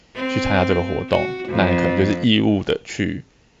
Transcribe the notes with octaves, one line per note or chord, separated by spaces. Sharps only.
C4
F#4
F2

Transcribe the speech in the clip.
去参加这个活动，那你可能就是义务的去，